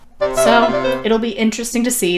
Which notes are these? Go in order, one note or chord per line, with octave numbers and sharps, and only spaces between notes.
C3 D5
C3 E5
D5
F4 E5
E5
C3
D5
B3 C5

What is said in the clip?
so it'll be interesting to see.